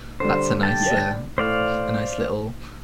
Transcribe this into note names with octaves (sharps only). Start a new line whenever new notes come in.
D3 G3 C5
G5 A5
A2 C5 D5 F5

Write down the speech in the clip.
That's a nice, Yeah. uh, a nice little.